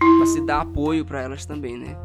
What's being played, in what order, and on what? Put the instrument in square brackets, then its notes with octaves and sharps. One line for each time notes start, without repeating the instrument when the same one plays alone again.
[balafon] E4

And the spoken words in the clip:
para se dar apoio para elas também, né?